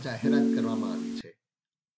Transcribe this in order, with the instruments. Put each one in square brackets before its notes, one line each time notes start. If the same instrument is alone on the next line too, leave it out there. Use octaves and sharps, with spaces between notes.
[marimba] A#3 C#4 F#4 A4